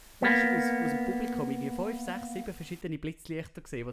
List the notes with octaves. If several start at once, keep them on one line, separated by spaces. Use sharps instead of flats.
A#3 B3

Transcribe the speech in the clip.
Dann hast du aus, aus dem Publikum irgendwie fünf, sechs, sieben verschiedene Blitzlichter gesehen, die